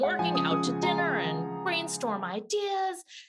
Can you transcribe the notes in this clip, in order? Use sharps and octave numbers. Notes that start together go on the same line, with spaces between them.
G#3 F#5
F3 G#5
C#3 D#6
C#3 D#6
C#3
G#3 A#5
G#3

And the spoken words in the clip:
working out to dinner and brainstorm ideas.